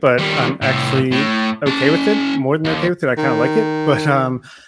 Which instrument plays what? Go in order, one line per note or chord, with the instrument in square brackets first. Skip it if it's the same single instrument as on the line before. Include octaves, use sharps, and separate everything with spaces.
[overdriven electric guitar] D#3 G3
C2 A2
A2
C#4 A5
D#2
[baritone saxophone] D#3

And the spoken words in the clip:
but I'm actually okay with it. More than okay with it. I kind of like it. But um,